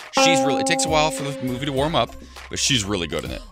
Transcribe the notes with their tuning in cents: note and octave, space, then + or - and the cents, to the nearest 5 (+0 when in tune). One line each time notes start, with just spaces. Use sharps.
C4 +40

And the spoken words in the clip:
She's really. It takes a while for the movie to warm up, but she's really good in it.